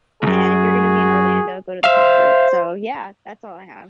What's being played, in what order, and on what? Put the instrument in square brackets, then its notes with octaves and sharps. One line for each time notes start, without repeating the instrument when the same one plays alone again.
[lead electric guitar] C#2 F#2 [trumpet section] F#4 G#4
[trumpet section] C5 [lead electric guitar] E5 F5